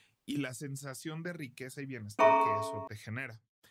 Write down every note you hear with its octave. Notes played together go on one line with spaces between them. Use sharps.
C#4 G#4 A4 E5 A#5 C#6